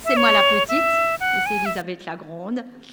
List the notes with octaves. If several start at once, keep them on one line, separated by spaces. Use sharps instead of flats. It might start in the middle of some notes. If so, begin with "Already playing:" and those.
E5
C#5
E5
F#5
G#5
E5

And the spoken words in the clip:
C'est moi la petite. Et c'est Elisabeth la grande.